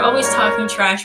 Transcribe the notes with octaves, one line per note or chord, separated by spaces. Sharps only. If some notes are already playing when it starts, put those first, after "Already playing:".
Already playing: G#2 G3 A#3
A#4 C#5